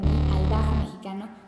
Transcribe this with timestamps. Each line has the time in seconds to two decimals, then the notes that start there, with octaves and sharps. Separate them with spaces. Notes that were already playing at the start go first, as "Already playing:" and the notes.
0.03 D1 D2